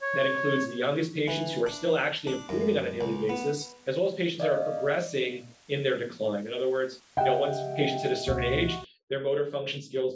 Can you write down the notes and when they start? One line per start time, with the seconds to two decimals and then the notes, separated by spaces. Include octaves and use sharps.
0.02 C#5
1.28 E3
1.66 D4
2.27 D4
2.49 F#2
3.01 C#2
3.29 B3
4.40 D5 D#5 F5
7.17 C#3 G4 D#5 E5 F#5 G5
8.28 C#2 B2 A3 F#4